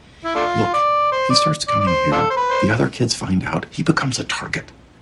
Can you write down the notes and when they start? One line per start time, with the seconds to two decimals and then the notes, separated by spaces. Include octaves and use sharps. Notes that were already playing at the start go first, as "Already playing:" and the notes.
0.25 E4
0.35 A3 D4 F4
0.73 D5
1.12 C5
1.30 D5
1.68 D5
1.80 D5
1.87 C5
2.12 D4 F4 A4
2.30 C5
2.37 B4
2.50 C5